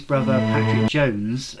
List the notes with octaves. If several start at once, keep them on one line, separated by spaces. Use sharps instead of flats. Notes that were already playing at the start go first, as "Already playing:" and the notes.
A2 A3 B5